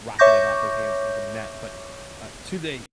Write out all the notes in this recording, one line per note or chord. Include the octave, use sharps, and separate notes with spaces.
C#5 E5 C#6 D6 G6 A#6